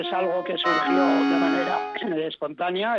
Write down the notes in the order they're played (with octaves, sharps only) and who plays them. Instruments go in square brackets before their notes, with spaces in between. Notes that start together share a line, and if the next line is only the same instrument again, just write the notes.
[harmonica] F4
[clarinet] D#5 [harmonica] F#5 C6 E6
[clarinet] C#4 [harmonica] G#4 F#5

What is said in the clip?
es algo que surgió de manera espontánea